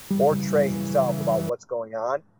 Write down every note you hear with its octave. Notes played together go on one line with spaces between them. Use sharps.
F#2 C#3 E3 G3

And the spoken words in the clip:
or Trey himself about what's going on.